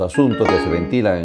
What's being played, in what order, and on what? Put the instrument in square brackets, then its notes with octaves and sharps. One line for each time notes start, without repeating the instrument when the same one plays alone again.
[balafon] C#4
A4 D5
[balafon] F4 [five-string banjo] G#4 A#4
[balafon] C#4
G3